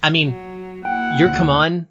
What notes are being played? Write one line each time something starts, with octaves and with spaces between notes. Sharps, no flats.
F#3
A#3 E4 F#5 G5
D2 G#2